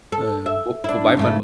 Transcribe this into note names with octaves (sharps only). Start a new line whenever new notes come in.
A4
E5
D4 E4
G#2 C#3 A3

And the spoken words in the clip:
Äh, ja, wo, wobei man ne?